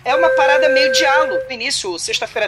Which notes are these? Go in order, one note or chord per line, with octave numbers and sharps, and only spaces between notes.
C5